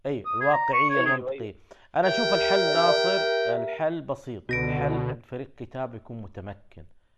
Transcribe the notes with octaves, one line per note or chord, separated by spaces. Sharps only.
D#6
G#4
A#5
C#6
C#5
G#4
G4 A#4 E5 G5
C#2 B2 D3 F#4 A#6 D7